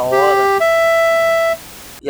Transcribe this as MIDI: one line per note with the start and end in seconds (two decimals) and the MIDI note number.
0.12 0.58 67
0.60 1.53 76